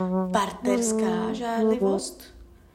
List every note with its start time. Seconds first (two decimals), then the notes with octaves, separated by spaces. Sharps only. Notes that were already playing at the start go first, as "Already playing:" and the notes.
Already playing: F#3
0.62 B3
0.77 A#3
0.86 A3
1.56 A3
1.80 G3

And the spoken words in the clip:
partnerská žádlivost,